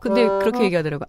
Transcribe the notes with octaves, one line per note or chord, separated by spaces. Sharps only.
G3
B3